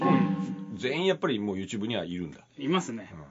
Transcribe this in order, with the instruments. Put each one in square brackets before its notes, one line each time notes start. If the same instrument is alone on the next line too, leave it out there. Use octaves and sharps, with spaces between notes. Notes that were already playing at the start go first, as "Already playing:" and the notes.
[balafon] E3 F#3 G3 C#4 D4